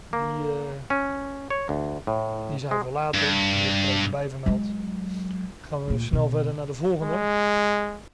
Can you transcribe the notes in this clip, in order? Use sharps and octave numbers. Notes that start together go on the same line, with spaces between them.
A#3
C#4
C#5
D2
A2
G#3
G2
F#3 G#3
D2 A#2
B2
G#3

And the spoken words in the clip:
Die, uh, die zijn voor later, maar die heb ik er even bij vermeld. Gaan we snel verder naar de volgende.